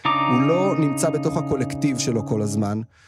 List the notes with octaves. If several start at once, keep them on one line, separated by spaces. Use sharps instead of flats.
C#3 D4 D#4 A#5 D6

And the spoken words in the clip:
הוא לא נמצא בתוך הקולקטיב שלו כל הזמן,